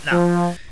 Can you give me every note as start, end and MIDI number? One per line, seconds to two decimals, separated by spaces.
0.10 0.49 53